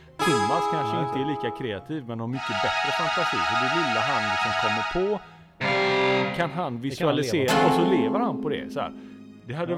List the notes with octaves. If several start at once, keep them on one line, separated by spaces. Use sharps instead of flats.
E4 G#4
E5 F#5 G#5 A#5 D#6 F6
C3 G3 F5
G#3 A3 C4 F4 F#5 C6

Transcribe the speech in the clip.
Thomas kanske Nej, inte är lika kreativ men har mycket bättre fantasi. Så det lilla han liksom kommer på kan han kan han visualisera leva på. och så lever han på det. Så här. Det hade Ja.